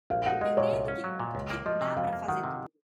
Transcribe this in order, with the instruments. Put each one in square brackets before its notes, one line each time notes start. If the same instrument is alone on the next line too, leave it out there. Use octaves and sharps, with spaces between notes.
[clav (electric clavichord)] A#1 [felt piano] F5
[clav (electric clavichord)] D#4 [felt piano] F#5
[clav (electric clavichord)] G#3 [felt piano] D#5
[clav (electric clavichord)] A#2 [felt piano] C#5
[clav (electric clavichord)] C2
C#4
F#3
A#2
C#2
A#3
[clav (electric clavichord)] F3 [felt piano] D#5
[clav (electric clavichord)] C3
[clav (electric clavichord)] F2 [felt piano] F5
[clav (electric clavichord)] A#3
[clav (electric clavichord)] D#3 [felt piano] F#5
[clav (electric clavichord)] C3